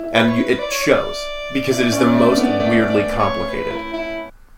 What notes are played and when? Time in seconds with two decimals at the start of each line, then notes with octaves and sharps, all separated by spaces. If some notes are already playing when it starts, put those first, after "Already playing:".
Already playing: E4
0.15 B4
0.28 C#5
0.37 B4
0.59 D5
0.71 C#5
0.82 D5
1.71 E4
1.92 C#4
2.15 A3
2.37 B3
2.60 A3 D5
2.90 D5
3.19 C#5
3.49 B4
3.71 E4
3.94 E4